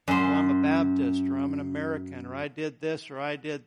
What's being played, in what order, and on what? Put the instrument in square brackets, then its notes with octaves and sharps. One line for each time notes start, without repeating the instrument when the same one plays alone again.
[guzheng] F#2 C6